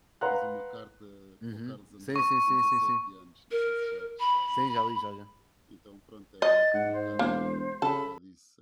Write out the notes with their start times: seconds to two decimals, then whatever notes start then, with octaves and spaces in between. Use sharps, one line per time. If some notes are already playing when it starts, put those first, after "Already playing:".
0.21 B4 F5 F#5 A#5 C6 F#6
2.16 C#6
3.51 A#4
4.20 B5
6.42 D#5 A6
6.73 G#2 F#5
6.93 C5
7.19 E1 A#3
7.82 C#3 A4 B5